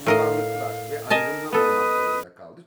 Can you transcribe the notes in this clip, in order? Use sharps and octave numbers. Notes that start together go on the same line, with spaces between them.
A2 A#4 D#5 F5
A#4 D#5 G#5 A5
B3 A4 B4 D#5 D#6